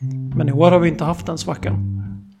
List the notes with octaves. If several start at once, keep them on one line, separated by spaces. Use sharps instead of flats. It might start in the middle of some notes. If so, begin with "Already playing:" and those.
Already playing: C3
B2
A2
A2
E2
F#2
F#2
G2
G2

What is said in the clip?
Men i år har vi inte haft den svackan.